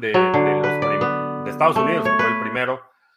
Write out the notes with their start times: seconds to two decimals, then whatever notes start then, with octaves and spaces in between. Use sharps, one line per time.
0.14 F#3
0.34 D3
0.64 B4
0.82 D5
1.01 B3
1.76 A3
2.05 C#5
2.19 B4